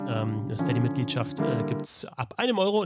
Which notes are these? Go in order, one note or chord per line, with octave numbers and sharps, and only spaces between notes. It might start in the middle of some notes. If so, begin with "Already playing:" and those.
Already playing: C#3 G3 D4
D3 F3 C#4
D3 G3 A#3 E4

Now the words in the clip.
Ähm, eine Steady-Mitgliedschaft äh, gibt es ab einem Euro.